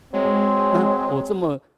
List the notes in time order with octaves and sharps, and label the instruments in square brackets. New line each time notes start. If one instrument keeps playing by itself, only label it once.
[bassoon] F#3 [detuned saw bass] G#3 [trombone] C4